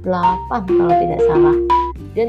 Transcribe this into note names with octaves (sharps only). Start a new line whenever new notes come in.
A#5
F4
F5
A#4
F4
B5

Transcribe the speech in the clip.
8 kalau tidak salah. Dan